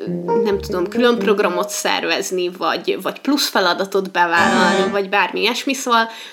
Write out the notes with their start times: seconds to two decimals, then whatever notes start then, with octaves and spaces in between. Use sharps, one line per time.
0.07 F3
0.28 A#4
0.52 D2
0.69 G#3
0.95 A#3
1.18 G3
1.43 D#5
4.37 D#2 G3 D5 D#5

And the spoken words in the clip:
nem tudom, külön programot szervezni, vagy, vagy plusz feladatot bevállalni, uh-huh. vagy bármi ilyesmi, szóval